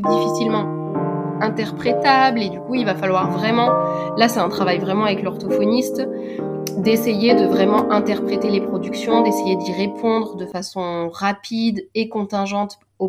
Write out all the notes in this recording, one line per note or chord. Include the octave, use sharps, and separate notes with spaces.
D#3 F4 A#4 D#5 G5 C6
D#3
G3
D3 F3
G#4 D5 F5
D#3
D3 F3
C5 D#5 A#5 D6
G#3
D#3 G3
G#3
G3 A#3
G#3 C4 D#4 G#4 C5
G3 A#3
D#3 G3
A#3 D4
G#3 C4 D#4 G4 A#4 F5
A#3 D4
G#3 C4
G3 A#3
G3 A#3
D4
G#3 C4
G#3 C4
A#3 D4
G#3 C4 D#4 A#4 D5 F5 A#5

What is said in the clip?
difficilement interprétable et du coup, il va falloir vraiment, là c'est un travail vraiment avec l'orthophoniste, d'essayer de vraiment interpréter les productions, d'essayer d'y répondre de façon rapide et contingente aux